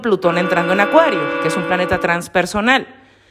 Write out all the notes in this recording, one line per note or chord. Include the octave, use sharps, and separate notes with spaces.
E3 C#4 D4